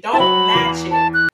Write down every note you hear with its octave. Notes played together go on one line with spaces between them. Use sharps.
E4 A5
F#3 F#4 B5
E2 E3
A5
F#6